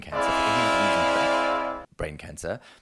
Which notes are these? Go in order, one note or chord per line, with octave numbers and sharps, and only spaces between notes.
G#3 C4 E4 D5 F5